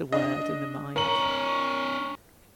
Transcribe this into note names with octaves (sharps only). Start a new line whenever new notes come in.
D4 D#5
D4 A#4 C#5 F#7